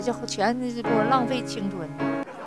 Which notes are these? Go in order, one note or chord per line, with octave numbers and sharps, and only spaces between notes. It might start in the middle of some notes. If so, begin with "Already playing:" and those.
Already playing: C#3 G#3 B3 D#4
C#3 E3 G#3 C#4
D#3 G#3 C#4 E4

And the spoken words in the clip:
这钱这不浪费青春呢？